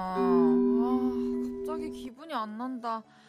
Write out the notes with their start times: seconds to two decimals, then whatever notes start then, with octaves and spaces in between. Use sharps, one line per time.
0.15 B3 G4